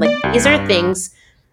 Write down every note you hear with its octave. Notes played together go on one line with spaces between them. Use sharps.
D5
C2
G2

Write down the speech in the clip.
Like these are things